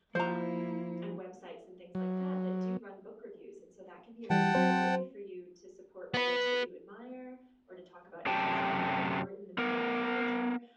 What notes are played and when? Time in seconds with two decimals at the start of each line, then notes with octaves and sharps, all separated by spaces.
0.15 F3 A#3 E4 C5 A#5
1.95 F#3
4.30 E3 G3 F#5 G5 A5
4.55 F#3 C4 C5
6.14 B3 B4
8.26 F#2 C3 A3 G4 G5 A5
9.58 B3 A#4